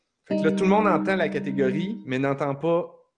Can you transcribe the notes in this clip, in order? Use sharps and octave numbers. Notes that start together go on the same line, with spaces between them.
G3 D#4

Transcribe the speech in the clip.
Fait que là tout le monde entend la catégorie, mais n'entend pas